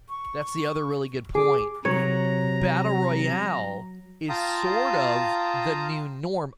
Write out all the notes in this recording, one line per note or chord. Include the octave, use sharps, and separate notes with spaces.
C#6
G#4 D6
C3 F#3 C#5 A#5
F4 F5 G5 A5 A#5 D#6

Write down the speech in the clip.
That's the other really good point. Battle Royale is sort of the new norm.